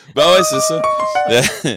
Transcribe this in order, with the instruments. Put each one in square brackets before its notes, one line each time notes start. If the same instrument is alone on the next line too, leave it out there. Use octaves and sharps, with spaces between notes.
[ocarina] E5
[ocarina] D#5 [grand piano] D6
[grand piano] D#6
D6
C#6
C6
[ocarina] D5 [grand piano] F#5